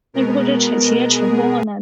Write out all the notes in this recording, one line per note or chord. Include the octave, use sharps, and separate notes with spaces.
B2 G#3 B3 A#4
A#4
G#4